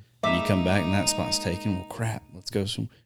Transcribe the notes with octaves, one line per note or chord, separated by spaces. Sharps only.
G#3 A#3 D#4 E5 D6